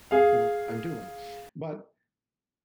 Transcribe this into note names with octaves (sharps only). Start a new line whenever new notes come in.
G#4 F5